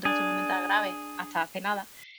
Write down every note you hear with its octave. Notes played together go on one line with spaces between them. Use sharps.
D4 G#4